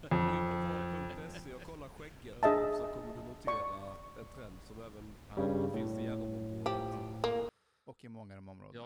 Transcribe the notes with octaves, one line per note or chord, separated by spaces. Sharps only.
F2
D4 G#4 D#5 E5 A5
D5 C#6
G2 C#3 G3
A2
F3 G4
A#3